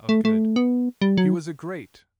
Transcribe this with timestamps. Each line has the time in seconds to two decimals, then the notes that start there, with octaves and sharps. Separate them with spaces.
0.09 A3
0.25 A3
0.56 B3
1.02 G3
1.18 F#3